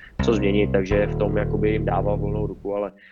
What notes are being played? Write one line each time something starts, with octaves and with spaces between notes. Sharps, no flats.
C2
D#1